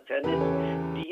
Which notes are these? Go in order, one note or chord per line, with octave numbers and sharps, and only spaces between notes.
E2 C#3 E3 G4 B4
A4 C#5